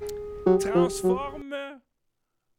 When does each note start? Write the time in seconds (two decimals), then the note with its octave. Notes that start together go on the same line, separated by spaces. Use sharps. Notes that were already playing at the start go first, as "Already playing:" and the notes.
Already playing: G#4
0.46 F#3 G4
0.75 F3
1.04 F#3